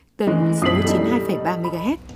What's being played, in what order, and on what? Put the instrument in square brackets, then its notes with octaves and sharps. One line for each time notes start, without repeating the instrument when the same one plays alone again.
[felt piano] E3 [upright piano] G#3 A3
[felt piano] F#2 B2 B6 [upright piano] D#6 C7 F#7
[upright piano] A2 G3 D#4 [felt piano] A4
[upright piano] B5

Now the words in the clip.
tần số 92,3 MHz.